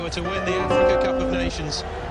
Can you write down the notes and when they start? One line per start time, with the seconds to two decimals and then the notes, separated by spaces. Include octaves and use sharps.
0.25 D5
0.36 D#5
0.48 F#4
0.59 D4
0.70 C4